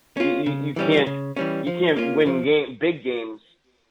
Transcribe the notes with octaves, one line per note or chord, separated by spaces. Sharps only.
C#4 F4
C#3
E3 G3 C#4
C#3
E3 G3 C#4
F3
A#3 C#4 F4
F3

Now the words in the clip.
you, you, you can't you can't win game big games